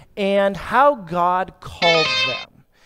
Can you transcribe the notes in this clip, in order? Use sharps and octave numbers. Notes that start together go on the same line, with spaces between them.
A4
D#5
C5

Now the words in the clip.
and how God called them